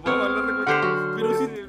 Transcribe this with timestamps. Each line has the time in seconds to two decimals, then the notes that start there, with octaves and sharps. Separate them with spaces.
0.06 B3 C4 C#5 F6
0.67 D3 G4 C5 F#5
0.82 F#3 F#4
1.20 A4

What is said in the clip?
podemos hablar de cualquier cosa. Pero Ese si,